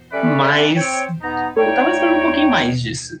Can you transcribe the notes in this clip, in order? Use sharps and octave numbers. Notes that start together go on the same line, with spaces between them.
G3 C#4 A4 B4 D5 E5
C4 C#5 G5
B3 D#4 A#5
G3 A3 D#4 C#5 G5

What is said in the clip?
mas talvez seja um pouquinho mais disso.